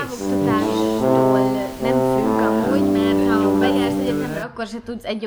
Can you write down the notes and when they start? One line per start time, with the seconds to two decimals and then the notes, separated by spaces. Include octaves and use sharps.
0.19 G2
0.59 A2
1.00 C3
1.81 C3
2.22 A2
2.63 G2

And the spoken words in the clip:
távoktatástól nem függ amúgy, Hát, mert de ha jó, nem bejársz egyetemre, akkor se tudsz 1